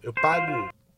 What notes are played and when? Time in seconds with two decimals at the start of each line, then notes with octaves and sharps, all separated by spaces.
0.17 C5
0.33 F4
0.48 F4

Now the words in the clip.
Eu pago